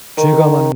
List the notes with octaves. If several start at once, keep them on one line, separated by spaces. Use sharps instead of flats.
D#3